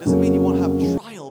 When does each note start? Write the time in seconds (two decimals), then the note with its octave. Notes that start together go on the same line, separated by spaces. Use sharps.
0.05 F2 C#3 F#3 A#3 C#4
0.81 F3 G#3 C#4